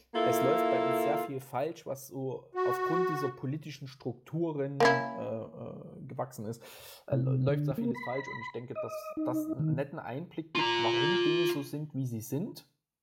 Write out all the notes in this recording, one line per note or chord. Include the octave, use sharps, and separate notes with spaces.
A#3 E4 F4 A4
F#4
A#3 C#4 E4
C3
D3
A#3
B5
D#5
D#4
D#3
F4 A#5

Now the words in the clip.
Es läuft bei uns sehr viel falsch, was so aufgrund dieser politischen Strukturen äh, äh, gewachsen ist. Äh, läuft sehr vieles falsch und ich denke, dass das einen netten Einblick gibt, warum Dinge so sind, wie sie sind.